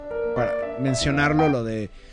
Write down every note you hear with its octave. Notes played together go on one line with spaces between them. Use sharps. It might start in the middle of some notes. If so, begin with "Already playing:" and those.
Already playing: D4
A#4
A#3
D5
D4 E5
E5
E2
F5
G5